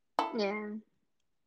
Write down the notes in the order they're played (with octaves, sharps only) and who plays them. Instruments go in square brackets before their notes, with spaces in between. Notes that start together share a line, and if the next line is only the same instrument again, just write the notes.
[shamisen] E4 A4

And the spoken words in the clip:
Yeah.